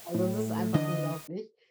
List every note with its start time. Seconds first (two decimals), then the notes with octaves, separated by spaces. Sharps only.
0.14 A2
0.74 D3 E3 D4 D#5